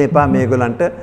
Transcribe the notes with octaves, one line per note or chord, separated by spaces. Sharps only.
E3
F#2
G3
G#2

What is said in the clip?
එපා මේගොලන්ට